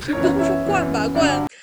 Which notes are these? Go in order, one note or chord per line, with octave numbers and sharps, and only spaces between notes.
F#2 C#3 E3 B3 A#4 C#5
C#5 E5
F#2 C#3 E3 B3
G2 D3 F#3 D5 F#5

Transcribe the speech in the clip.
就包括说冠吧，冠